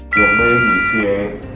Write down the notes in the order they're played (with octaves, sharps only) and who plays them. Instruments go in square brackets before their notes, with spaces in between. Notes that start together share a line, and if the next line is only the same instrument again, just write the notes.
[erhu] F6 [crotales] B6 D7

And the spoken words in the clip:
Yo me inicié